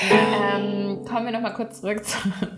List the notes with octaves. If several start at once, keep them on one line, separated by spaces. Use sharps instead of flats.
C#3 G#3 A3 B3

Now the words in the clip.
Ja. Ähm, kommen wir nochmal kurz zurück zu,